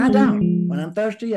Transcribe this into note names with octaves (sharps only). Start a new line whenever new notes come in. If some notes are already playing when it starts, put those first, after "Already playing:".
Already playing: C4
G#3
G#3
F3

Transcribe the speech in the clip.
I don't. When I'm thirsty,